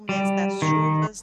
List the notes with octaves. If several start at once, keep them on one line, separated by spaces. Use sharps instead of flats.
G3
D#3